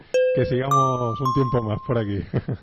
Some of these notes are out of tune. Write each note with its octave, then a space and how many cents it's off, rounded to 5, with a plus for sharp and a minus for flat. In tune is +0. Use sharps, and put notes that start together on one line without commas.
C5 -45
D6 +5
C6 +15